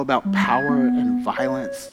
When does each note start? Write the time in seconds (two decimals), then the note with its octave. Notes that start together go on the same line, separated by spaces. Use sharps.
0.25 G3
0.44 G#6
0.69 B3
1.37 C#5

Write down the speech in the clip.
about power and violence